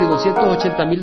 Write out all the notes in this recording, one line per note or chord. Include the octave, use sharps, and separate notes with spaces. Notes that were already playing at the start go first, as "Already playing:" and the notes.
Already playing: G#3 C#4 G#5 A#5
D#4
A#3 F#5
D#4 G#5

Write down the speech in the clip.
y doscientos ochenta mil